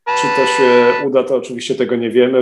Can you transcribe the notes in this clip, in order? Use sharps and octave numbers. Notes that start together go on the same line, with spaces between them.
B4 A5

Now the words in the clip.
Czy to się uda, to oczywiście tego nie wiemy.